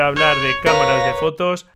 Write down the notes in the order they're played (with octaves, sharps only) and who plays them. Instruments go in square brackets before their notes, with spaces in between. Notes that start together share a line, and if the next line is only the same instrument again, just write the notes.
[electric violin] C#5
[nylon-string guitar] A#4 [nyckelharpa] B4 C#5 [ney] F5 [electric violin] A#6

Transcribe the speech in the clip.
hablar de cámaras de fotos,